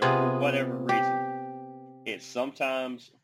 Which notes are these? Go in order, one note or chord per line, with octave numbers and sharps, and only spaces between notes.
C3 B3 F4 G#4
G4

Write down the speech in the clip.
or for whatever reason, it sometimes